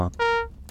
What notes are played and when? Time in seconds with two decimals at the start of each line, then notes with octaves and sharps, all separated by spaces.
0.20 A#4